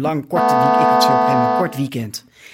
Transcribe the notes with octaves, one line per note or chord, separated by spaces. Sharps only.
A3 B3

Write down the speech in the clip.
lang korte week. Ik had ze op een gegeven moment een kort weekend